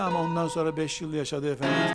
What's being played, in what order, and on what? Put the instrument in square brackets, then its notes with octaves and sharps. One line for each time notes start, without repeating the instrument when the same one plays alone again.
[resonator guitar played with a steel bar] B4 A#5
[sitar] C3 F3 G#3 [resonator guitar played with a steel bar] C#4 E4 F#4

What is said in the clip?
ama ondan sonra 5 yıl yaşadı Efendimiz